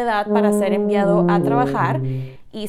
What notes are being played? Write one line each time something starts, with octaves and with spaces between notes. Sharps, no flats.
G#3
G#3
F3
C#3
C3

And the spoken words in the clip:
edad para ser enviado a trabajar y